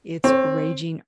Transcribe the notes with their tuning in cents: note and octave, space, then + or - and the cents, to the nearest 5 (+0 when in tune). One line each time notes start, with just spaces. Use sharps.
C4 +15 C#5 -15